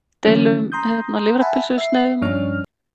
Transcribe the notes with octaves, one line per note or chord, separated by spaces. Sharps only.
D3 E3 F#3 A3 A#3 C#4
A#5 C6 D#6 G6
E5 F#5 G#5 A5 B5
E5 C7
G2 F3 C#4 D4 C#5 F6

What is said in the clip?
deilum hérna, lífrapilsu sneiðum